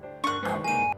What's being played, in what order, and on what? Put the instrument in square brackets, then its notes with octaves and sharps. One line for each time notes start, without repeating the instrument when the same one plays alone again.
[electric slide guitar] D4 A#4 [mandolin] C#6 F#6
[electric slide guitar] G#3 B4 C5
[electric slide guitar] G#3 A#3 D#4 [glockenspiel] G#5 D#7